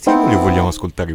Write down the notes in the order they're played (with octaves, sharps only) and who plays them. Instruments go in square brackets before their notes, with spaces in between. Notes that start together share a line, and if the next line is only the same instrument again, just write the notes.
[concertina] B3 C4 E4 [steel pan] D#4 C5 G5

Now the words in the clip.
singoli o vogliamo ascoltare